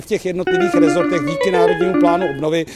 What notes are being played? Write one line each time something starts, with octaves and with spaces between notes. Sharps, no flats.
F#4
F4
D4
F4
D4
D4
C#5
B4
A4
G#4
F4
D4
F4
G#4